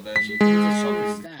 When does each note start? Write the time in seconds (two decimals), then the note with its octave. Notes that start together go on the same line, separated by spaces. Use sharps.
0.16 B6
0.41 G#3